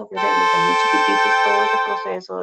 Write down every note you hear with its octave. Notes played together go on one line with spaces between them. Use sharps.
A4 C5 G5